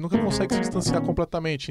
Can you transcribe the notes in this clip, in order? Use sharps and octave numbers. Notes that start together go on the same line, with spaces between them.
D1 G2 A3 A#3
C3 G#3
F#3 G#3 A#3 B3
A#1
A#2 D#3 B3 C#4